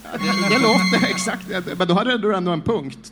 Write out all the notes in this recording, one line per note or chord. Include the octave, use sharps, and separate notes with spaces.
G3 C#6 C7 C#7
F#3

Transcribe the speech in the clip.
Ja, det, det låter exakt, men då hade du ändå en punkt.